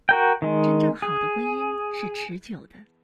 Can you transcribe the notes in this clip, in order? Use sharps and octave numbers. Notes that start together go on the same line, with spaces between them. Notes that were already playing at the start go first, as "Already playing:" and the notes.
F#4 A#4 G5
D#3 G#3
G#4